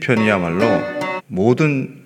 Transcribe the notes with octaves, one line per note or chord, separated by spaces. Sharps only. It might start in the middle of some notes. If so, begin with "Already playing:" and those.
F#3
B3 D4 F#4
F#3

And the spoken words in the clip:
2편이야말로 모든